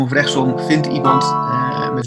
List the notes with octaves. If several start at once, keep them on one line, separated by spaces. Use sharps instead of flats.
D3 F3 A3
B5 C#6 E6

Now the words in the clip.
of rechtsom, vind iemand met